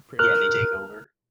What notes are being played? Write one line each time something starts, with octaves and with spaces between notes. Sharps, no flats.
A#4 F6 F#6